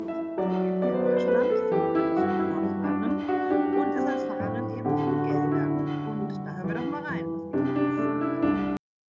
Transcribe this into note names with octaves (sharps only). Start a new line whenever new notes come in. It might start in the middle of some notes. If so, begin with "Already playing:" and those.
Already playing: A3 E4
E5
F#3 D5
B3 D5
C5
B4
C5
A3 B4
A4
E3 G4
E4
G2 F#4
E4
G2
D4
D4
F#4
D4 G4
G4
C4
A2
D3 G4
F#4
D3 F#4
E4
D4
G3
E3
E3
C3 D4
D4
A3 D4
E4
C2 D4